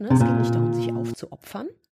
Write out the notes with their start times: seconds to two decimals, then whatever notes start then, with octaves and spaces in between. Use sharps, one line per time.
0.10 C3
0.21 A#2